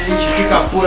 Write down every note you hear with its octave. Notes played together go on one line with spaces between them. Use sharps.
D#4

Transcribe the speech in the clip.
A gente fica por